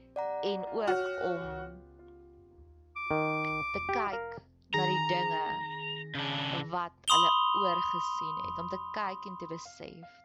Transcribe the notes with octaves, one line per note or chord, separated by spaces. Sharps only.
D5 F#5 A#5
F#4 C#5 F6
D6
D#3
G4
A#4 F5
D#3 G#4 A#5 A#6
C#3 D4
B5 C6 D#6 F7 G7